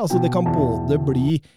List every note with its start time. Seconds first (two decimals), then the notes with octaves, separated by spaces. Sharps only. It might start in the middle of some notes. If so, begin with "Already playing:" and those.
0.10 B2 G5
0.45 E2 A5